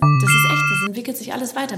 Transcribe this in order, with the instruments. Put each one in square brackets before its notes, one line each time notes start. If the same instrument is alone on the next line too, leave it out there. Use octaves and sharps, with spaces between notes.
[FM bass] D3 [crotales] D6
[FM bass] C3
[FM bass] D3 [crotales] F6 C7 E7 G7
[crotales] D6